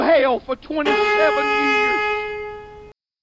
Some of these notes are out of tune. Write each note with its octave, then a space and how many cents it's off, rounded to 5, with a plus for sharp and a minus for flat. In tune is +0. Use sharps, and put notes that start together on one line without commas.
G#4 +20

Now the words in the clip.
hell for 27 years.